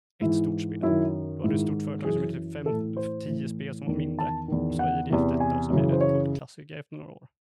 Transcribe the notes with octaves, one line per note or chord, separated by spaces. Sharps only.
G#2 E3 E4
F#2 D#3 E4
G#2 D#3 E4
F#2 E3 G#4
A2 E3 A4
C5
A2 E3
E2 D#3
A5
E2 D#3
F#5
E2 C3 E3
G#5
F#2 C#3 E3
C5
C#5